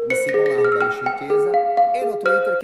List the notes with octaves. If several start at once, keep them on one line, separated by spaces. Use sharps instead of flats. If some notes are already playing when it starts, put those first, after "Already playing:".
Already playing: A#4
C5 C#7
A#6
G#4
A#6
G#4
F6
E6
G5 F6
G5
G#4
F5
F5
G#4
C5 F6